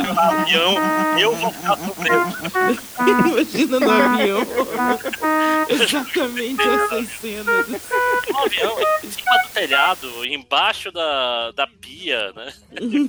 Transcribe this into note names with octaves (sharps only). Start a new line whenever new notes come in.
D#4
D#4
F4
F#4
B3
B3
B3
D#4
G#4
A#4
B4
D#5
F#5
F5